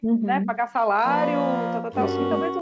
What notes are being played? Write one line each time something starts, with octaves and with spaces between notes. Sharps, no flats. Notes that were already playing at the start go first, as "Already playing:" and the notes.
F3 A#3 B4 D5
G2 C#4 F#4 A#4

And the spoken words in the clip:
uhum. né, pagar salário, tal, tal, tal. E talvez o